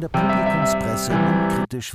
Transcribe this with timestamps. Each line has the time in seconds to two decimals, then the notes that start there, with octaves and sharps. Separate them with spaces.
0.14 C3 G3 G5
0.29 E5
0.46 E5
0.62 E5
1.10 C3 E3 G3